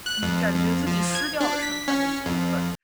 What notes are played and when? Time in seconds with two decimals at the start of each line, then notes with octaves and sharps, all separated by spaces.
0.06 F#6
0.22 F2
0.55 F2
0.87 F3
1.15 G#6
1.41 D4
1.62 B6
1.88 C#4
2.26 F2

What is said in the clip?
感觉自己失掉了身份的一部分，